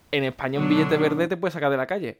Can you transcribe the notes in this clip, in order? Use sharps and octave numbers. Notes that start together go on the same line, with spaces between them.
B2 D3 F#3 D4